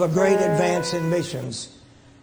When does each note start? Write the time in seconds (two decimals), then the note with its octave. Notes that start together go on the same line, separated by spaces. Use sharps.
0.17 G#3
0.75 B4